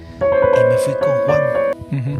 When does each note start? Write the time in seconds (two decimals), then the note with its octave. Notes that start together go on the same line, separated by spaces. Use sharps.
0.21 C#5
0.32 C5
0.42 B4
0.53 C5
1.01 C#5
1.28 D5
1.55 C#5